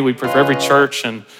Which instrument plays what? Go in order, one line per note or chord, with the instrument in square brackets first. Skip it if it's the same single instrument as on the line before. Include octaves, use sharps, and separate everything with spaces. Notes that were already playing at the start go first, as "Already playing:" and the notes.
[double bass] C#3 C#4 [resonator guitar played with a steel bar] F4 [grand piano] B4 [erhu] D#5